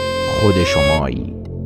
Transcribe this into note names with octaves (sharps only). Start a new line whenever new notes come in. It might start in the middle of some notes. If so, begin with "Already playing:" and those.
Already playing: C5
C#5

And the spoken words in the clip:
خود شمایید